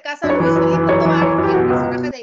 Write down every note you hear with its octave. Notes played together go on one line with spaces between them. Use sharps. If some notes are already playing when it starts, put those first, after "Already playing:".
F#2 D4
C#5
B4
E3
B4
F#2
E3
F#2 C#5
E3
E3 C#5
F#2
G4
B2 F#4
C#2 B4
B2